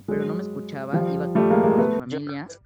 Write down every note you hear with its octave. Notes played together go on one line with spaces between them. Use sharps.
F#3 G#3
F3 G3
G3 A3
G#3 A#3
G#3 A#3
A3 B3